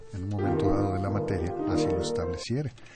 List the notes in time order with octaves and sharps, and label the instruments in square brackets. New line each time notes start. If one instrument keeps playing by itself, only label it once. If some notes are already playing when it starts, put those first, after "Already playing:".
Already playing: [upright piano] A4
G4
[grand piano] G1 F2 D#3 [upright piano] F4
[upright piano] F4
D#4
F4
[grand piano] G1 G2 D#3
[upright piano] G4
F4
D#4
[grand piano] D#2 D#3 G3 D4 [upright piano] F4
[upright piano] A4
A#4
A#4
C5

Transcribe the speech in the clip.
en un momento dado de la materia, así lo estableciere.